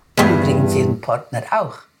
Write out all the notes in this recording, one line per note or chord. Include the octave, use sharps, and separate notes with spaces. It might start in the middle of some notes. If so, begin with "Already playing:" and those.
E2 G2